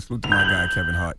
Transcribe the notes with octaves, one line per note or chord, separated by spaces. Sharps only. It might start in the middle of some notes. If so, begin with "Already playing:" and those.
F7
G6
F#7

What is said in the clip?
Salute to my guy, Kevin Hart.